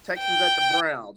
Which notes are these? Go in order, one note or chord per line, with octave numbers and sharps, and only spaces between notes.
G5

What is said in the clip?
Texans at the Browns.